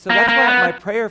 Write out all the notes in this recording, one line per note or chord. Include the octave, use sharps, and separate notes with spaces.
A#3
A#3
B3